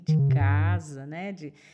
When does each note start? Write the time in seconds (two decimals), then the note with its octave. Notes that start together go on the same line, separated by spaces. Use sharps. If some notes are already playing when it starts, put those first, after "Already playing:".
0.08 D#3
0.19 C#3
0.29 C3
0.40 G2